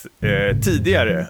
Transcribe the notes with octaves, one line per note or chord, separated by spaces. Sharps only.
A1 G#2 C#3 E3
G1 A2 C#3 A3
F2 A2 G#3
F#2
F3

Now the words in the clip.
eh, tidigare.